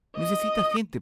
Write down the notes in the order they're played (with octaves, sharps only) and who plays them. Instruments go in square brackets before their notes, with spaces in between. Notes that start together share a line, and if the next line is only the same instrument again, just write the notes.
[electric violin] D#5